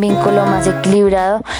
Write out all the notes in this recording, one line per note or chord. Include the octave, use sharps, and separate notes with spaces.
C#3 F4
C#3
C#4 E4
C#4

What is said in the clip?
vínculo más equilibrado